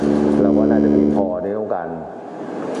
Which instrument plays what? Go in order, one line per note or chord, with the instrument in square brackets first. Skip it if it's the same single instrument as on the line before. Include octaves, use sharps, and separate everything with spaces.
[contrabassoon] D2